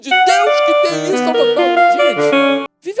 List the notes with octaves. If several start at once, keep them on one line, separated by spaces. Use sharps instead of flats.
F#5
F5
D5
D#3
B3
A#4
F4
F5
D5
D3
C#4